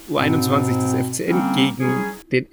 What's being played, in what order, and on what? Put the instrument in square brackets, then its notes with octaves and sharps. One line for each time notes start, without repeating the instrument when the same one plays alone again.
[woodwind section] G#2 B2 C4
D3 G3 A#3 C4 C#4
F#3 G3 C#4 G#4